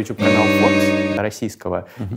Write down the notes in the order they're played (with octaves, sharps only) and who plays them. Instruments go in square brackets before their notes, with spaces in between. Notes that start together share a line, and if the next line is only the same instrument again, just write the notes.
[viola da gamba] G2 D#4 C#5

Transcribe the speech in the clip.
YouTube-канал Forbes российского uh-huh.